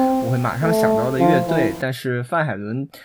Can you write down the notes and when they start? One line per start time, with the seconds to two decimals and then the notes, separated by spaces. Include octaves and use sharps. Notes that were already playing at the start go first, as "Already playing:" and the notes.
Already playing: C4
0.64 A3
1.20 F3
1.48 E3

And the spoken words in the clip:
我会马上想到的乐队，但是范海伦，